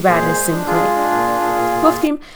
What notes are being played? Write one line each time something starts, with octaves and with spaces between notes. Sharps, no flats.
A#2 G#4 C5
G#3
G#3
D4
G#3 F4 G#4
G#3
D4
A#2
D4
A#2
A#2
A#2
A#2